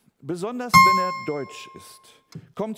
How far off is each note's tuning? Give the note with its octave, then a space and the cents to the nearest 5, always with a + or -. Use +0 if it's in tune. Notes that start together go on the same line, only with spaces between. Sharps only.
C6 +30